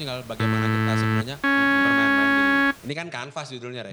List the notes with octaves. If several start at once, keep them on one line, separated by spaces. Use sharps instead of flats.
A2
C#4